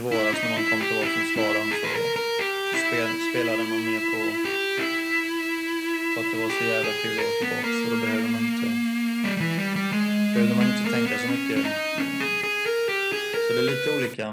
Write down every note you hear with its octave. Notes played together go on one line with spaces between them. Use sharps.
E4
D#4
E4
G4
E4
E4
G#4
B4
A#4
A#4
G4
E4
G4
E4
G4
G#4
A#4
B3
A#3
G3
G3
E3
G3
G3
G#3
G#3
A#3
B3
C#4
C#4
D#4
C#4
G#4
G#4
A#4
G4
G#4
A#4
B4